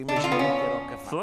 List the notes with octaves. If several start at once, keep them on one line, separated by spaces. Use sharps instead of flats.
D4
D3
F4
B3
C#4